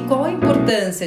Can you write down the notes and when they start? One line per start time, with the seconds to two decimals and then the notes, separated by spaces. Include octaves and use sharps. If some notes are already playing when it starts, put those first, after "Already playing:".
Already playing: B2 F#3 A#3 D4
0.42 C2 B2 F#3 A3 C#4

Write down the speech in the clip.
qual a importância